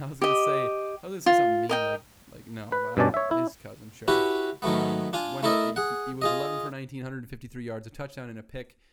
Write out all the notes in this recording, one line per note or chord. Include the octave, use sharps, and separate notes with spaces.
G4 D#5
F4
A#4 D#5 G5
B4
G2 B2 C#4 D5 A5
C#5 E5
E4
C#4 E4 F#4 G4 B4
D#3 F#3 A3 B3
D4 F4 G#5
A3 E4 A4 A#4 D#5
G#4 F#5
F4 G#4 D#5